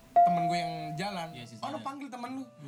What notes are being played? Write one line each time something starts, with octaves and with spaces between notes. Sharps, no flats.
F5